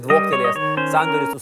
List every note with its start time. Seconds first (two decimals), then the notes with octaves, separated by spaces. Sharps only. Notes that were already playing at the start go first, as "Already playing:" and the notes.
0.10 G3 D#5
0.33 G3 C#5
0.44 D#5
0.55 D#3 C#5
0.77 C#4 C5
1.00 C#4 A#4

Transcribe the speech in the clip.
dvoktelėjęs sandoris su